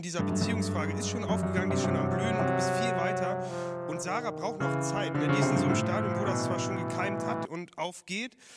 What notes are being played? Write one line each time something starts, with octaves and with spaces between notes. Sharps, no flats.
G2 A3
F#2
G2
G#3
F#2 G3
F#2
G2
C3
C3 F#3
C3
F3
D#3
C#3 E3
D3 F3
C#3
C3
G2
A2
B2 E3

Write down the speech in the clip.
dieser Beziehungsfrage ist schon aufgegangen, die ist schon am Blühen und du bist viel weiter. Und Sarah braucht noch Zeit. Ne? Die ist in so einem Stadium, wo das zwar schon gekeimt hat und aufgeht,